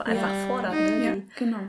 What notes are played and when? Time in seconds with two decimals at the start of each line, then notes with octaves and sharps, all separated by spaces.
0.13 G3
0.70 D#4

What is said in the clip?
einfach ja. fordert, ne? Ja, die genau.